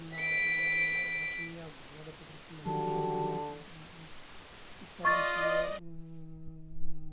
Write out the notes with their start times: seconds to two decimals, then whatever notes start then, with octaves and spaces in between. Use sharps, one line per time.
0.18 B6 D7
2.66 D3 D#3 F3 F#3 F#4 G4 A5
5.05 F4 D5 D#5 C#6 A6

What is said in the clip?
na, znaczy nie jakby, jadę po prostu na innych przełożeniach i, i, i staram się mm,